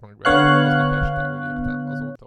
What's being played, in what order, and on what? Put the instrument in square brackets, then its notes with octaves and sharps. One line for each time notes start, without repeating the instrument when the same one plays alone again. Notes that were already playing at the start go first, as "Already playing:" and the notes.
[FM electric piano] D3 B3 C#5 F5 F#6